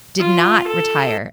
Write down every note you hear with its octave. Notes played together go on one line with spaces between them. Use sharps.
F4
A4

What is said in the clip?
did not retire